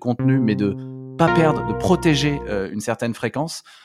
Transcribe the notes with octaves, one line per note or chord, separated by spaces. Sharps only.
C3
B1 F4 A#4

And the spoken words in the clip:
contenu, mais de pas perdre, de protéger, heu, une certaine fréquence.